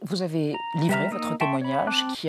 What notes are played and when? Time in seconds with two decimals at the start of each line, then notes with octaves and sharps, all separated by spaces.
0.54 A#5
0.89 G3 B4 E5 A#5 F6
1.11 A#3 D#4 D#6 E6
1.41 E5 G5 A5 C6 C#6
1.61 C#5 B5
1.87 C4 A5 D6 F#6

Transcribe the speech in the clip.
vous avez livré votre témoignage qui